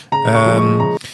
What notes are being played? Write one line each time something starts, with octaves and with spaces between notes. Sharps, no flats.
C#3 A#5
C#6
F3 G#3
C#6
C#3 A#5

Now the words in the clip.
Ehm,